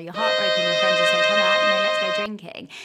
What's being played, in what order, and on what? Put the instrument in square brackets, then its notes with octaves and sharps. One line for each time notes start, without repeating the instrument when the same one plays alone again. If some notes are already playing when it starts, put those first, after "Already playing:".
[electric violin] C5 D#5